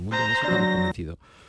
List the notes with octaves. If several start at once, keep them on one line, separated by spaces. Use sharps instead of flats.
C5 A#5
F#3 D4 A#6